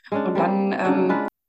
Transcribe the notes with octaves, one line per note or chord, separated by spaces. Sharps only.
G#3 C#4 D4
G3 A#3 C4
C#3 F#3 D4 D#4
G#3 D4 F4 B4